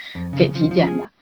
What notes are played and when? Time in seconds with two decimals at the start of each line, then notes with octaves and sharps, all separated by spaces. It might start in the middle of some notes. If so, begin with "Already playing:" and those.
0.15 F2
0.33 C#3
0.56 F3
0.71 F3
0.87 G#4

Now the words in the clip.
给体检的。